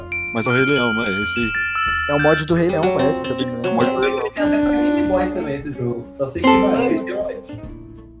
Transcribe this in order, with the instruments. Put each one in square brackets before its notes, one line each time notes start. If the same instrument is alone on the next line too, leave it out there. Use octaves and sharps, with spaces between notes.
[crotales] D7
F6
F#7
E7
A6
E6
G6
[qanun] G3
F#3
C4
C4
F#3
C4
D6
[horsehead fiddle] D4
[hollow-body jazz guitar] C4 A4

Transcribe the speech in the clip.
Mas é o Rei Leão, não é esse aí. É o mod do Rei Leão, parece, se eu bem me lembro. Eu sei que ele tem até pra Game Boy também esse jogo. Só sei que, mano, ele tem um.